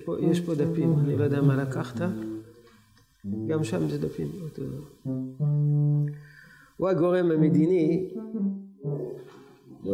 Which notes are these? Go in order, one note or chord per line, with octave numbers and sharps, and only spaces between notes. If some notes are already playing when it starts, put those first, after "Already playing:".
F3
E3
E3
D3
A2
B2
D3
C3
C3
B2
A2
G2
A2
C3
D3
E3
F3
F3
A3
A3
G3
D3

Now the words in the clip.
פה, יש פה דפים, אני לא יודע מה לקחת, גם שם זה דפים, הוא הגורם המדיני אני